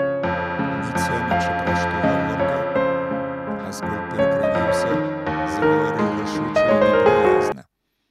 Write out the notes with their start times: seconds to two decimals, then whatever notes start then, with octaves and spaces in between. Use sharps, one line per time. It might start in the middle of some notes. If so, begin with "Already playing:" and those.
Already playing: C#3 F3 C#5
0.23 F2
0.59 C#3
0.95 F2
1.31 F2 F5
1.67 F2
2.03 C#3 D#5
2.39 F2 C#5
2.75 C#3 C5
3.11 C#3
3.47 G#3
3.83 F2
4.19 C#3 C#5
4.43 D#5
4.55 F2
4.67 C#5
4.91 D#3
5.27 D#2
5.62 D#3 A#4
5.99 G#3
6.35 D#3
6.56 D#5
6.69 G#3 C#5
6.81 C5
6.94 A#4
7.06 D#2 G#4
7.25 F#4